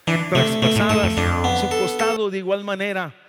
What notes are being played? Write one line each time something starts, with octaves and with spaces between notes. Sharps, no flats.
E3 D4
C3 A3
B2 A3
A2
G#2 A4
F2
F2 D4
B3
A4
A4